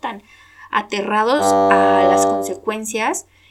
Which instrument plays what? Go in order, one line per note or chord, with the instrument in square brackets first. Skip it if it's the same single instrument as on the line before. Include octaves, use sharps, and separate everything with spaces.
[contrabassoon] G2